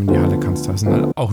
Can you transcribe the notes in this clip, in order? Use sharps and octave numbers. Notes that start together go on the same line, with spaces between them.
D2 D3 F3 B3
D2 D3 F3 B3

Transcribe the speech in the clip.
in die Halle kannst, da sind halt auch